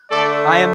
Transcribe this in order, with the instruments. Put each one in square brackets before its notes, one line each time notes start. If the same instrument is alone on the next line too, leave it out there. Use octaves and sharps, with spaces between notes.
[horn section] D3 A3 A4 D5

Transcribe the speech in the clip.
I am